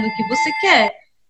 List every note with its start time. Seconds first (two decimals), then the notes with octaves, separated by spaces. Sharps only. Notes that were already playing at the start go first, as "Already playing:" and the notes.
Already playing: A5 C7
0.33 C7
0.56 C7